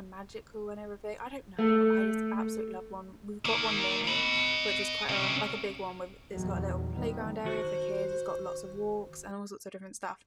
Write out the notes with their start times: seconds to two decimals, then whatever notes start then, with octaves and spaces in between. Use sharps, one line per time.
1.59 A3
3.45 D#3 A#3
4.08 D#5 B5
5.09 C3 C#4
6.31 E2 A#2 D#3 F#3 G3
6.92 D#3 G3 B3
7.44 D#3 F#4 C5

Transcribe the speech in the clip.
of magical and everything. I don't know. I just absolutely love one. We've got one near me, which is quite um like a big one with it's got a little playground area for kids. It's got lots of walks and all sorts of different stuff.